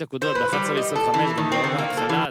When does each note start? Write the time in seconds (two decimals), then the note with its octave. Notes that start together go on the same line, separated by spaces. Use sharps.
0.22 C5
0.35 B4
0.53 G3
0.77 D#5
0.95 A4
1.14 E3
1.38 D#3
1.52 C4
1.64 D3
1.78 A#3
1.97 A4
2.09 E3